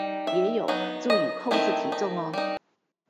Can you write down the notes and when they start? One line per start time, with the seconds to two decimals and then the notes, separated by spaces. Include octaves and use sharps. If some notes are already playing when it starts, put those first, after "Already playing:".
Already playing: G3 D#4
0.27 E5
0.68 F#3 B3 D#4
1.10 D#5
1.51 D#3 A3 C4 D#4 E4
1.92 D#4
2.33 G3 D#4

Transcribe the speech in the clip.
也有助于控制体重哦。